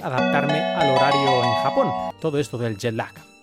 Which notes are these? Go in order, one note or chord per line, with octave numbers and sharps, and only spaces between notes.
F#3 B3 C#5 F#5
E5 G#5
E5 G#5
F#5 B5
G#5 C#6
F#5 B5
F#5 B5